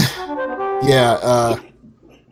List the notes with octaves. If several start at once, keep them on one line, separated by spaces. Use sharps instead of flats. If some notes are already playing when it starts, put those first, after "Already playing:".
F#4
D4
C5
B3
G4